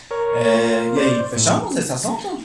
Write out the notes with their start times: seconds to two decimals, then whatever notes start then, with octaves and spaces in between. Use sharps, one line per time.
0.11 A#4 C#5
0.54 A#3 F4
0.96 C5 D5
1.36 A2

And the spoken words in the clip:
É, e aí, fechamos esse assunto?